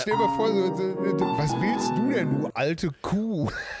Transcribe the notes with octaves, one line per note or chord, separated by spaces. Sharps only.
C#3 A#5
E3 G3
D#3
F#3 A#3 C#4
A2 A5
E3 G#3 B3 G#5
G#5
B2 A5
G#3 C4
E3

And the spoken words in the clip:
stell mir vor, so, so, was willst du denn, du alte Kuh?